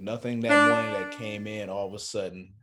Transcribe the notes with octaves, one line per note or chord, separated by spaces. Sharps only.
D4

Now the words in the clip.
nothing that morning that came in all of a sudden